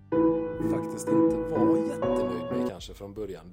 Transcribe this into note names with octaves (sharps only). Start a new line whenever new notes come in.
A2 E3 B4
A2 E3
A2 E3 B4
A2 E3 B4
B2 C#5
B2